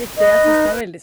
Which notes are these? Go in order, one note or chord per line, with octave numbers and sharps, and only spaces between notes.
B4 D#5
D#4